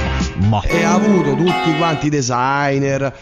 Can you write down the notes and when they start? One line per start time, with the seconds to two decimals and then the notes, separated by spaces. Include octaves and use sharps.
0.69 D3 E3 G#3 F#4 A5 C#6 C#7
1.49 C4 F#4 F5 G#5 D#6 C7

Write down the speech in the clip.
Ma. E ha avuto tutti quanti i designer.